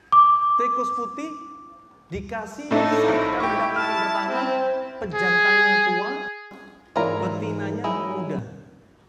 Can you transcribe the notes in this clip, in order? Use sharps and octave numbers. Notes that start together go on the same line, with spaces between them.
D6
A2 A3 D4 D#4 A4
A#1 E4
G4 G5 C#6
A5 F6
C4
G#4
G#2 E3 E4 F4 A#4 C#5 D5 A#5
F#3 D#4 E4 G#4